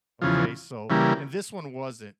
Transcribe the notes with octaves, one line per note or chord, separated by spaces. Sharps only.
E2 C#3 F3
C#3 E3 G3 A#3